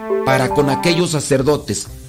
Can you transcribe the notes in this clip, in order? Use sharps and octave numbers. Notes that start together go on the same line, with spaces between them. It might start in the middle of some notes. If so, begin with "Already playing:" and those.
Already playing: A3
G4
G3 D5
A5
A5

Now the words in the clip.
para con aquellos sacerdotes.